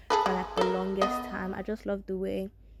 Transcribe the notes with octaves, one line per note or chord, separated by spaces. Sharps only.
G#4 A4 B4
G#3
A4 A#4
B3 D#5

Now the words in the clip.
for like the longest time. I just love the way